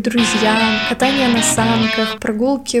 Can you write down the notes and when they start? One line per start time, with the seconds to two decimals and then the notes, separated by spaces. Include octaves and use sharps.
0.19 F3 B3
0.56 F#4 E5
1.03 G#3 B3
1.36 C3 D#4
1.57 B1 B2
1.81 A3